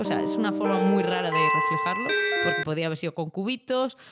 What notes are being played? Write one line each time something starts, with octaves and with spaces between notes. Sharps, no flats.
G3 D#4
A4 A#4 G5
C6 B6 E7
G#4 G6 B6 D7
F4 F5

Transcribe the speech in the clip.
O sea, es una forma muy rara de reflejarlo, porque podría haber sido con cubitos,